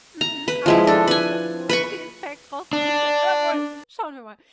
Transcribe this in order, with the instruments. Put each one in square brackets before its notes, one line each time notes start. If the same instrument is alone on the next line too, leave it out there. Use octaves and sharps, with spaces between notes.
[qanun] A#5
B4
F3 G#3 E4
D4 A4
B4 G#5
B4 B5 C#6
[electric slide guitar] D4